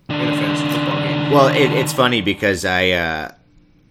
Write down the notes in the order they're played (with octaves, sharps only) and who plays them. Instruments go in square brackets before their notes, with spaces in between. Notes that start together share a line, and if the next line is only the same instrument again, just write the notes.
[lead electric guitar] D#3 D4